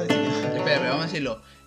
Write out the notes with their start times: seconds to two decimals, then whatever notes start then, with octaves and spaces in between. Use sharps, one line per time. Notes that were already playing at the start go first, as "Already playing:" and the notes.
Already playing: A2
0.10 A3 D4
0.26 A3
0.43 B2
0.59 F#3
0.76 F3
0.92 F3